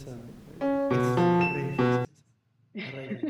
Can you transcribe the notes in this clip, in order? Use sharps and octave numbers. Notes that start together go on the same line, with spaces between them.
C#4
B2
F3
E7
B2